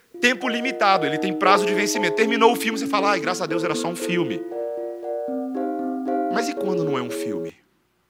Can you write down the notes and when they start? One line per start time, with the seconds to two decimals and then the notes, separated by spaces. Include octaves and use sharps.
0.14 F4
0.41 A#4 D#5 F#5
0.66 F4
0.92 A#4 D#5 F#5
1.17 D#4
1.43 G#4 C5 E5 A5
1.69 D#4
1.94 G#4 C5 E5 A5
2.20 C#4
2.46 E4 A4
2.72 C#4
2.97 E4 A4
3.23 B3
3.49 E4 A4 C5
3.74 B3
4.00 E4 A4 C5
4.26 F4
4.51 A#4 D5 F#5
4.77 F4
5.03 A#4 D5 F#5
5.28 C4
5.55 D#4 G4 C5 F5
5.79 C4
6.06 D#4 G4 C5 F5
6.31 B3
6.57 E4 G#4 C#5
6.82 B3
7.08 E4 G#4 C#5
7.34 B3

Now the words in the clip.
tempo limitado, ele tem prazo de vencimento. Terminou o filme, você fala, ai, graças a Deus era só um filme. Mas e quando não é um filme?